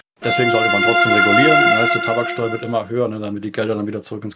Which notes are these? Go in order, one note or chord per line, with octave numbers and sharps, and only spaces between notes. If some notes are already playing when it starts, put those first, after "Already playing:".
F4 F5